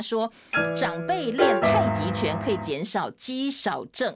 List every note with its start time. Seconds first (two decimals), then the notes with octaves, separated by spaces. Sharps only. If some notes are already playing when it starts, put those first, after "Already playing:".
0.53 E3 D5 F6 G#6 D#7
1.38 F4 G4 A4 C#5
1.62 G#1 E2 E5 D6